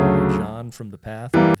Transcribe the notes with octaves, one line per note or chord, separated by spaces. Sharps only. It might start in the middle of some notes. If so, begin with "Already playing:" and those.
Already playing: D2 C#3 F#3 A3
E3 G3 A#3